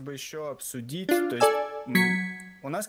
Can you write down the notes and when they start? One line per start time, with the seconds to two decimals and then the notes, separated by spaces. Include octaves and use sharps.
1.09 D4 F4
1.40 A4 D5 G#5 E6
1.95 F#3 G#6 B6 C#7